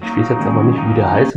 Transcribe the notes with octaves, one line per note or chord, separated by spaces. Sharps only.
F#3 A#3 D#4
D#3 G#3 C#4
D#3 A#3 D#4
C#4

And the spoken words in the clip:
Ich weiß jetzt aber nicht, wie der heißt.